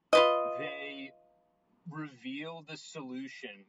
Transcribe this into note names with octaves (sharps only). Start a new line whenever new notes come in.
F4 B4 D#5